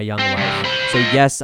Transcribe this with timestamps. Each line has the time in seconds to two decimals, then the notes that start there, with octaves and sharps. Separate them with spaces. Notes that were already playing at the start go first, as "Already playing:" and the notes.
0.19 C4
0.37 G2 C3
0.65 C5 B5
0.93 F4 D#5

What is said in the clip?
young life. So, yes,